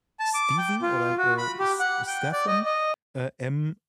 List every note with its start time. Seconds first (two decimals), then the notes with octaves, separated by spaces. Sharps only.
0.20 A5
0.35 D6
0.58 G5
0.82 F4
1.18 F#4
1.38 B5
1.59 G4
1.79 F#5
2.08 G5
2.33 D5
2.47 D#5
2.65 D#5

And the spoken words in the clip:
Steven oder äh, Stefan äh, M.